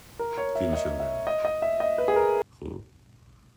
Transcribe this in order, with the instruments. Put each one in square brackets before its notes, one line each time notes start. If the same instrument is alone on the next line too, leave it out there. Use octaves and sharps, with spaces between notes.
[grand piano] A#4
C#5
E5
D#5
E5
D#5
D#5
E5
D#5
B4
G#4
A#4